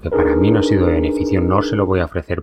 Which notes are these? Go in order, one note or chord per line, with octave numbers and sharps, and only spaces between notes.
D4 D#4 G#4 A#4 B4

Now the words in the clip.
que para mí no ha sido de beneficio, no se lo voy a ofrecer